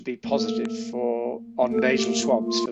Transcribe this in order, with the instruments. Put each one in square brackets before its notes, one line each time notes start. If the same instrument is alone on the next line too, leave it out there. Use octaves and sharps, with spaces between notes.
[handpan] A#3
[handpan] A3 [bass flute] A4
[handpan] A#3
[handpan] A3 [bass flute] A4
[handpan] A3
[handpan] A#3 [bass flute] G4
[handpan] A3 [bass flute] F4
[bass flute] F4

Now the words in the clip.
be positive for on nasal swabs for